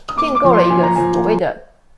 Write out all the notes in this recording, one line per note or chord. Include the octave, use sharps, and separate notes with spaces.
D#6
A#3 D6
D6
F3
C6
A#3 G#5
A#5
F3 G#5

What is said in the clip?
建构了一个所谓的